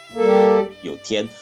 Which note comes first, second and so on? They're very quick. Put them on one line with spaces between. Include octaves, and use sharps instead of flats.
A#3 A4 G3 G4